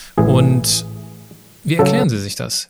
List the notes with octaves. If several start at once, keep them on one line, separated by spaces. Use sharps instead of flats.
A1 A2 E3 G#4
C#3 F#3 A4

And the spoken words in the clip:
Und wie erklären Sie sich das?